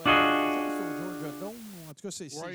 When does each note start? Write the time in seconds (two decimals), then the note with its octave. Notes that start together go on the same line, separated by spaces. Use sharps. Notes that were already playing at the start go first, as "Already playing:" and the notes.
0.06 D4 F4 F#4 G#4 D#5